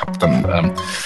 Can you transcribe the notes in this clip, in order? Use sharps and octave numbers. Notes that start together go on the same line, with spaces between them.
F#3
E5
F#2
F#3
C6